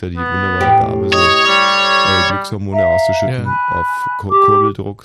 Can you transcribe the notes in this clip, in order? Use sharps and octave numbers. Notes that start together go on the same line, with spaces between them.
B3
A2 G4
C#5 D#5
G3
E5 F5 A#5
G#5 B5 F#6
G4 D6